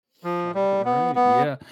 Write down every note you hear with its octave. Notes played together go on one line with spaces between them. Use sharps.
F3
G3
B3
B3